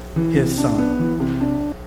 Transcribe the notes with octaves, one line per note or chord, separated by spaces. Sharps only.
E3
C3
D4
B3
E3
C3
D4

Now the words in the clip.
His Son.